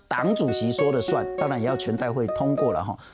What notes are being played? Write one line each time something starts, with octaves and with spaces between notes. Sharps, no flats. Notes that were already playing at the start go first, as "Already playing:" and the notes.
D#5
F#4
C#5
F#4
C#5
F#4
F#4
D#5
D#5